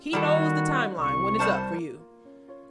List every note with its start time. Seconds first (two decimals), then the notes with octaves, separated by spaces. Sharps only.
0.13 D#3 G3 E4 F#4 A4
0.98 C2 C#6
1.39 G3 C5 A5